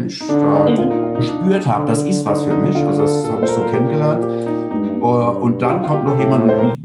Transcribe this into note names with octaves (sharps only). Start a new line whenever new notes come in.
D#4
D3 D4
D#4
A#2 F4
D#4
F4
D#4
D4
D3
D3 D#4
D#4
D3 F4
A4
A#2 A4
A4
C5
A#4
A#4
G4
G4
D#4
G2 D#4
G2
G4
F4
F4
G4
A4
A2 G4
C5
A#4